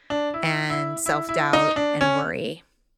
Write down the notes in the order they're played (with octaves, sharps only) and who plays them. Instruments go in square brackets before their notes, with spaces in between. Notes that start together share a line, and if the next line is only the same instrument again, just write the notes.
[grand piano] D4
E4
E4
E4
E4
D#4
D4
C#4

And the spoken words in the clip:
and self doubt and worry.